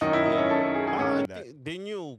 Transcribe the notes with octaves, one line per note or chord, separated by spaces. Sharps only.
F#2 D#3 D#4
E4
D#4
C#4
A4
A4
G#4
G#4
G#2 D#3 C#4